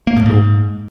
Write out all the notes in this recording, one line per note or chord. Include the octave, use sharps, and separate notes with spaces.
A#3
A2
G#2